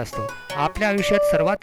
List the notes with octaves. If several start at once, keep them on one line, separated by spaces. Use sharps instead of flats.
C#5
B4
F#3
F4
D5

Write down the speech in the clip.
असतो. आपल्या आयुष्यात सर्वात